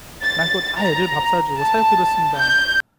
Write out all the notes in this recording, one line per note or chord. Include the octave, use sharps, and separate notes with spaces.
A6
A#5
A5
G6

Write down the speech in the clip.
난 그거 다 애들 밥 사주고 사역비로 쓴다.